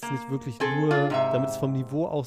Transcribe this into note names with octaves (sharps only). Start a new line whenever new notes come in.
A#3
C4 G#4 A4
D4 F4
G#2 C3 E5